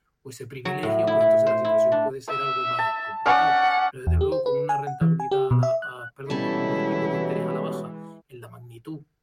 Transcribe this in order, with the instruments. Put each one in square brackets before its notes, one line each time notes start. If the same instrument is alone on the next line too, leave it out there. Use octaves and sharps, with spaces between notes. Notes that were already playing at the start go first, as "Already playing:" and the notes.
[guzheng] F#3
A2
E4
E4
C5
E4
D4
[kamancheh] E5
[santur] A5
[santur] C#4 D5 [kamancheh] F#5
[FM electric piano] E2
G4
C5
B4
G#5
F#5
E3
G#5
G4
B2
E5
F#6
[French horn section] B2 [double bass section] E3 G#3 [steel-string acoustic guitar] G3 C#4 A4 [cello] E4